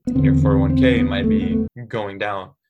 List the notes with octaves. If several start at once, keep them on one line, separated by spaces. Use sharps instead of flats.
B3
E2 D3 C4
C4
C4
B3
A3
B3
A3